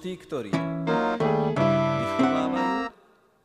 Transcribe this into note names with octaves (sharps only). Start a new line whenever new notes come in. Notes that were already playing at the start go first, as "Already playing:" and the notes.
E3 C#4 E4
F#3 A#3 D#4 F4
D#2 G3 A3 G#4
G2 C#3 E4 E5 D6
C4 F#5
A#3 A#5 E6